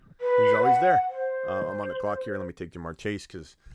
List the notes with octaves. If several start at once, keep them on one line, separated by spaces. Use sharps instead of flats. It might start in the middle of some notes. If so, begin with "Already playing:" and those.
B4
F#5
C5